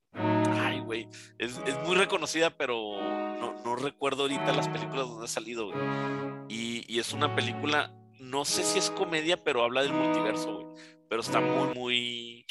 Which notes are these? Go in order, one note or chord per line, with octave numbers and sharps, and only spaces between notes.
A2 F#3 A3 D#4
E3 G#3 C#4
G#3 D#4 F#4
D#3 F#3 A3
C#3 G#3 C#4 E4 G#4
A2 F#3 A3 C#4 F#4
E3 G#3 D#4 G#4
E3 B3 D#4
C#3 F#3 B3 D#4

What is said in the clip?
Ay, güey. Es, es, muy reconocida, pero no, no, recuerdo ahorita las películas donde ha salido, güey. Y, y, es una película, no sé si es comedia, pero habla del multiverso, güey. Pero está muy, muy.